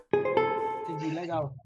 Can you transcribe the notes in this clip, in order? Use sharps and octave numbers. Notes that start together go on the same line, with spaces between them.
G#4
C5
A4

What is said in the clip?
Entendi, legal.